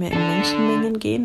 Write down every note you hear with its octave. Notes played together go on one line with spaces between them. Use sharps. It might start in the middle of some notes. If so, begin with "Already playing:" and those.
D4 A4